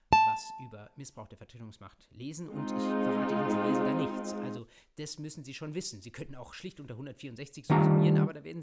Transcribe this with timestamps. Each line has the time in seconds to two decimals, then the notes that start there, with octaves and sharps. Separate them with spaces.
0.13 A5
2.51 G#3 C4 D#4 F4
7.70 D#3 G3 A3 D4 F4 A#5